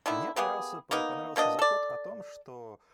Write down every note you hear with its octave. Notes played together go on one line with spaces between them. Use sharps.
D3 D#3 D#4 E4
A#3 B3 G4 G#4
A#3 B3 D#4
B2 A#3 D4 D#5
A4 D5